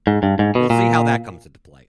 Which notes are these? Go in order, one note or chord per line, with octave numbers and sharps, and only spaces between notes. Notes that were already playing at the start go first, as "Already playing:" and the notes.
G#2
G2
G#2
B2
A#2